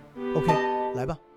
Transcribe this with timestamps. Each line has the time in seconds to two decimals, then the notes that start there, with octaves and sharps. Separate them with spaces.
0.16 B3 G4
0.48 D#5 A5